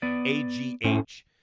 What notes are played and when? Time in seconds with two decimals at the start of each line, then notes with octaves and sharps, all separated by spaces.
0.02 B3 D5
0.84 A2 C#4 C5